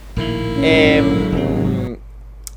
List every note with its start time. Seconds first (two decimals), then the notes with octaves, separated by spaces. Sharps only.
0.16 A#1 A2 D#3 A#3 E4
0.57 G#2 F#3 C#4
1.32 F1 D#2 C4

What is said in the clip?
Ehm